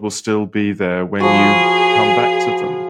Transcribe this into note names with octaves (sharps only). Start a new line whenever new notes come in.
F3 B3 F#4 G#4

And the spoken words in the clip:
will still be there when you come back to them.